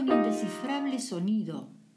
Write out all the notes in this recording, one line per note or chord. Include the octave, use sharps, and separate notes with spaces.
D#4 F4 G4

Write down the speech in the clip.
un indescifrable sonido,